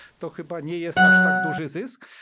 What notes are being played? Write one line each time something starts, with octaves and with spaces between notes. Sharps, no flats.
F#3 F#5